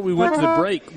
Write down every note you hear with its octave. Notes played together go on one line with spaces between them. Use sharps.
A#3
F4
D#4
D4
E4